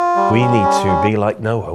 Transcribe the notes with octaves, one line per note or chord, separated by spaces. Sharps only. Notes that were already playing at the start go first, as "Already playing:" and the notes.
Already playing: F4
G3
C#4
G3
C#4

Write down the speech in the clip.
we need to be like Noah.